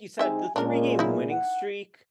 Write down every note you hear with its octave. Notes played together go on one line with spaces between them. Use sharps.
G#3 C4 D#4 G4 E5 G#5
A#2 G#3 A#3 C#4 D4 A#4
F#3 D#4 E4
F#5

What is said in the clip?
you said, the three game winning streak,